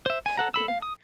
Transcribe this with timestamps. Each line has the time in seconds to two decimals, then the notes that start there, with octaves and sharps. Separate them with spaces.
0.06 C5 E5
0.26 G#5
0.37 A4 F#5 A#5
0.54 A4 B5 E6
0.68 F5
0.82 D#6